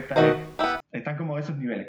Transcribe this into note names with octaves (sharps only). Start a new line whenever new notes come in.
B2 D#3 A3 D#4 F#4 C5 D#5
B3 E4 G4